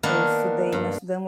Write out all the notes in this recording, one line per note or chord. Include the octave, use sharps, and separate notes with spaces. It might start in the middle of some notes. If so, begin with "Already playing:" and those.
D#3 A#3 B3 D4
G2